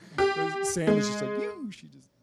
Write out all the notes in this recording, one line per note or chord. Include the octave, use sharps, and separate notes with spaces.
G4
G#3